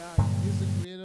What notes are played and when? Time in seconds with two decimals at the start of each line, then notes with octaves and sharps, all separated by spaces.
0.18 G2 A#2 D3 F#3